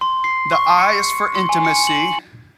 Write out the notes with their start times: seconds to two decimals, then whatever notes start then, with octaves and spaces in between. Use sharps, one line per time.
0.01 C6
0.24 C7
0.52 C#6
0.79 C#7
1.35 C6
1.49 G#5
1.65 C#7
1.87 F#7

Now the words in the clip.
the I is for intimacy,